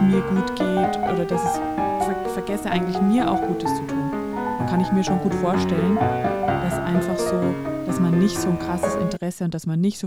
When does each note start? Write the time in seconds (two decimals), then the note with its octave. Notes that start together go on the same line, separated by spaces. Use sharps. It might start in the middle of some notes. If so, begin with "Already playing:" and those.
Already playing: C#2
0.13 A#3
0.36 B3
0.60 D4
0.77 G5
0.83 G#3 F#5
1.03 F#5
1.07 G4 G5
1.31 A#3 G#5
1.46 G5
1.54 D#4
1.62 G5
1.78 G3 G#5
2.01 F#4 F#5
2.25 A#3
2.48 D#4
2.71 F#3 F5
2.95 G#4 F#5
3.18 E3 F#5
3.26 F5
3.34 F#5
3.42 A3 G5
3.65 C#3 A5
3.89 C#4
4.13 G#3
4.33 B3 A#5
4.47 A5
4.60 B2 G#5
4.78 A5
4.83 D#4 G#5
5.07 D3 G5
5.31 F#3
5.54 F#2
5.78 A3
5.96 F5
6.00 B2 F#5
6.24 G3 F5
6.43 F#5
6.48 C#2 F5
6.71 C#2 E5
6.94 F3 E5
7.11 D#5
7.19 A#3
7.26 D#5
7.42 C#3
7.65 D#4 D#5
7.89 C3
8.13 F3
8.36 E2
8.60 E2
8.83 G#3 C#5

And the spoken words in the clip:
mir gut geht oder dass es ver vergesse eigentlich mir auch Gutes zu tun. Dann kann ich mir schon gut vorstellen, dass einfach so, dass man nicht so ein krasses Interesse und dass man nicht so